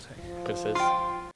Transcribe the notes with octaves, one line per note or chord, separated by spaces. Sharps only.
F3
F4 G5 C6